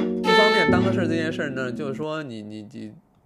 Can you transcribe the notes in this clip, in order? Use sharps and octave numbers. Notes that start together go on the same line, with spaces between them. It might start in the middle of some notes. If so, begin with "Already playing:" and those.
Already playing: F#3 A#3 D#4
A4
A2 F#3 B3